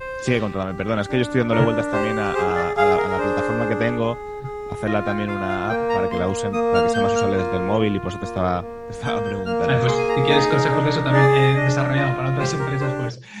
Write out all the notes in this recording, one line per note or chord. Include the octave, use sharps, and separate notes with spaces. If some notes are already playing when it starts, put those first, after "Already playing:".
Already playing: C5
G4
G4
D4
D4 A#4
G4 C5
G#4 C5
D5
G#4 F5
A#4
A#4
D4 C5
G#4
G#4
G#4
F4 D#5
G5
F4 F5
F5
A#3 G5
A#5
A#3 C6
A#3 D#6
F6
A#3 G6
F6
F4
F4
A#3
A#3
A#3 G6
G6
A#3 F6
G#4 C6
G#5
A#5
D#4 G#5
A#4
D4
G#4 D5
D4 D#5
F4 D#5
G4 C5
A#4
D4 C5